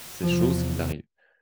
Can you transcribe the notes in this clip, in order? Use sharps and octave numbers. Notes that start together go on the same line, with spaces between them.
E2 C3 F3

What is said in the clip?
ces choses qui t'arrivent.